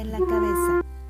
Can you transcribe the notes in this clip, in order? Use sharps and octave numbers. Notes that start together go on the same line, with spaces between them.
F#4
F4